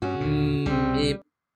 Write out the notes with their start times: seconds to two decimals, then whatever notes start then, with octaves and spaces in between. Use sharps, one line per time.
0.02 G2 C#4 F#4
0.21 D#2 A#2
0.66 C2 B2 G3 C4